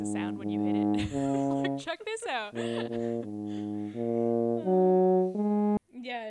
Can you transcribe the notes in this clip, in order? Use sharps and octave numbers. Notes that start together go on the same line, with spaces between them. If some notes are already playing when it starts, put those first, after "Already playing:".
Already playing: G#2
G#2
C#3
A#2
A#2
G#2
A#2
F#3
G#3